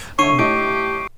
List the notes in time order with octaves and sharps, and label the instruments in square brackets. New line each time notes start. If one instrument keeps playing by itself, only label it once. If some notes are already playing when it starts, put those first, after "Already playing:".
[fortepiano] D3 E5 [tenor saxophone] C#5 [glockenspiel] C#6 C7 D#7
[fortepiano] A2 E4 D#5 [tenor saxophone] G4 [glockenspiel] D7